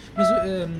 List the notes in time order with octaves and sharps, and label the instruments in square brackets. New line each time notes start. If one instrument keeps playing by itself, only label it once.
[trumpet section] E5